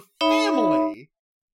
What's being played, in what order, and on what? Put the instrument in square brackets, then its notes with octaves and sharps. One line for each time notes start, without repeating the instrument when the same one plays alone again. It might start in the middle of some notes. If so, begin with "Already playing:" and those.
[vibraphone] D#4 C#5 E5 B5